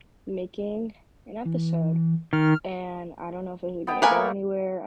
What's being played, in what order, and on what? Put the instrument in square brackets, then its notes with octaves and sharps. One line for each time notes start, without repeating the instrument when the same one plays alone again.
[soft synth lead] E3
[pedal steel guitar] D#3 [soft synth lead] F6
[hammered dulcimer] B3 G5
[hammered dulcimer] A3 A#3 [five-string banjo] A#4 B4 G#5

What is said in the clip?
making an episode and I don't know if this is gonna go anywhere.